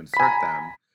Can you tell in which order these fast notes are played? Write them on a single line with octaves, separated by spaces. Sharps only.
B6 B5 G#5 A#5